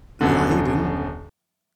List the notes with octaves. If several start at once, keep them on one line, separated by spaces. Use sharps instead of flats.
D#1 F#2 B2 D3